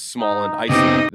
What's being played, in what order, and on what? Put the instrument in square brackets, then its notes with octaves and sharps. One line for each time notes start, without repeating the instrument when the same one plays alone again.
[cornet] D#4
[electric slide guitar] C#3 B3 C4 [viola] D#4 D#5 [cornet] G4